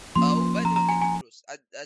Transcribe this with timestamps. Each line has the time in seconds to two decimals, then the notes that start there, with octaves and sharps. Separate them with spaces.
0.16 F3 A#3 C#4 C6
0.64 F3 A#3 C#4 A#5
0.76 A#5
0.89 G#5
1.02 G#5